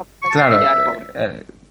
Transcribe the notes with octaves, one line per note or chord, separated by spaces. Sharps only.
C#6
A5
C5
E5